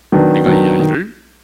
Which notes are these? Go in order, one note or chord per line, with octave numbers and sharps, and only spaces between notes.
D#3 F#3 B3 D4
D#3 F#3 B3 D4
D#3